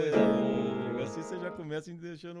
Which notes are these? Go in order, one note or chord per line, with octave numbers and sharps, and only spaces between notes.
G#3 A#3 E4 A4 C5 D#5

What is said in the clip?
é, boa. Rodrigo, assim você já começa deixando